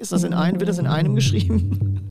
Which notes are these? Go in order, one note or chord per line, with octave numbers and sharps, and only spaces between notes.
F3
F3
C3
D#3
C3
G2
F2
G2
G2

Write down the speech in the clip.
Ist das in einem, wird das in einem geschrieben?